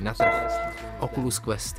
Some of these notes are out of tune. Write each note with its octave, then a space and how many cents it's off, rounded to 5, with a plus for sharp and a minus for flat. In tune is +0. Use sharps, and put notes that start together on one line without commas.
E5 +45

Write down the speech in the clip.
na trh. Oculus Quest